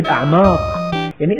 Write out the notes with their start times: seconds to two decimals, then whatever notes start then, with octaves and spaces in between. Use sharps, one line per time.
0.04 E4
0.44 C#2 F#2 A2 D#5
0.75 F3
0.92 E3 D4 G4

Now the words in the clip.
الأعماق. يعني